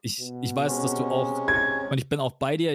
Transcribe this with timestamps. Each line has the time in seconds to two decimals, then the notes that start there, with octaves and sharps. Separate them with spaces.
0.20 B2
0.68 C3 G#3 C#4
1.48 G#6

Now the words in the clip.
Ich, ich weiß, dass du auch und ich bin auch bei dir.